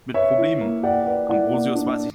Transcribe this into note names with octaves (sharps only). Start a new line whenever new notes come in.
B4 C#5 E5
E4
A#3
G4 D5 F#5
B4 D5 F#5
E4 D5 F#5
A#3
D4